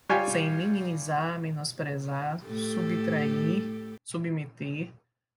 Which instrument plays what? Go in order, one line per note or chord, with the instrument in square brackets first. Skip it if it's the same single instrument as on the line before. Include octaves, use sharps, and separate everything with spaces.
[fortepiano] G3 F4 C#5 G5 G#5
[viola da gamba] A2 G4 A4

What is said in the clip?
sem minimizar, menosprezar, subtrair, submeter